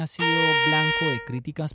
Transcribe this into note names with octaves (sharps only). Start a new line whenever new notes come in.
A#4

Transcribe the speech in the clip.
ha sido blanco de críticas